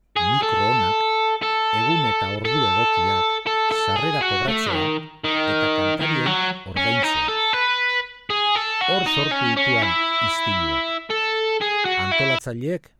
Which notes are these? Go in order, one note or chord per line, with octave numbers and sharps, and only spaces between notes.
G#4
A4
A4
A4
A4
A4
G#4
F#4
A3
D#3
D#3
D#3
F#3
C#4
D#4
A4
B4
G#4
A4
F#4
D#4
C#4
C#4
E4
A4
G#4
F#4
E4